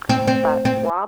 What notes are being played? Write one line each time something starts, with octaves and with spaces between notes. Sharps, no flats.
C4
C4
C4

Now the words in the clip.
But while